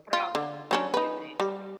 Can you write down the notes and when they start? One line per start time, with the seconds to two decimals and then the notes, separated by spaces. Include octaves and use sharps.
0.13 F4
0.35 D3
0.71 F#3 C#4 D4
0.94 D#4 B4
1.40 G3